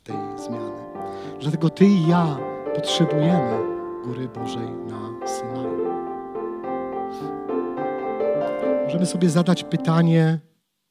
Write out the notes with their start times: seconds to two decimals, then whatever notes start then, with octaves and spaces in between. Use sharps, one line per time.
0.10 D3 G4
0.38 D4
0.52 F4
0.67 F3
0.95 G2 G4
1.24 D3
1.52 D4
1.80 F3 F4
2.04 F4
2.09 G2 G4
2.37 D3 G4 C5
2.65 D4 A4 D5
2.87 G4 C5
2.94 F3
3.08 A4 D5
3.22 G2
3.29 G4 C5
3.51 F3 F4 A4
3.79 F4
4.08 A3
4.36 F2 G4
4.64 F3
4.93 F4
5.21 A3 G4 C5
5.50 F2 C5
5.64 F4 A4
5.78 F3 A4
5.85 G4
6.07 F4 G4
6.35 A3 F4 A4
6.64 F2 G4 C5
6.92 A3 G4
7.20 D3 G4
7.49 C4 F4 A4
7.77 D3 G4 C5
7.98 G4 C5
8.06 A3
8.20 A4 D5
8.34 D3
8.41 C5 F5
8.62 C4 A4 D5
8.91 D3
9.19 A3
9.48 D3
9.76 C4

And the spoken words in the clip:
tej zmiany. Dlatego Ty i ja potrzebujemy góry Bożej na Synaju. Możemy sobie zadać pytanie,